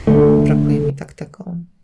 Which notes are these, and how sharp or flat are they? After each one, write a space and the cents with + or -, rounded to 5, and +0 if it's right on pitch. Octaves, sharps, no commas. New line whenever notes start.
D3 +0 A3 +0